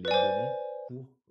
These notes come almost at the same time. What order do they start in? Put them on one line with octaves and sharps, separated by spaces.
B4 D5 G#5 C5